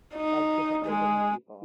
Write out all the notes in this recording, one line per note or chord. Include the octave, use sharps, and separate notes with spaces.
D#4
G#3